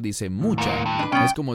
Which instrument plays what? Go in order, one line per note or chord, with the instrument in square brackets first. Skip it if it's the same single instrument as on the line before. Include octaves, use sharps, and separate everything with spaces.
[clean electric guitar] D#2 A2
[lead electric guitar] G#2 A#3
G2
[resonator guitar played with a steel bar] D4 B4
[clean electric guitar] B1 [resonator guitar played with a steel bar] B3 C#4 [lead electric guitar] G5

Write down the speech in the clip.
dice mucha. Es como